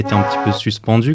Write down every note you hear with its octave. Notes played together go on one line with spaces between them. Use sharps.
C#3 B3 C#4